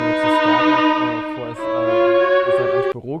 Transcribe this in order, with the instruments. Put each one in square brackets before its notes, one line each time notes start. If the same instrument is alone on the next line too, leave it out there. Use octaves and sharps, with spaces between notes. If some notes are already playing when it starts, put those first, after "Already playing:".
Already playing: [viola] D#4 [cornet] B4
[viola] E4 [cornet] C#5
[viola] F4
F#4
G4